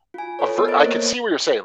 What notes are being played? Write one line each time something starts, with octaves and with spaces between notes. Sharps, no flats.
F4 G#5
F4 A4 B4 C#5
B3 A5
A#4 C5 D#5 A6 D7
A#3 C#5 F#6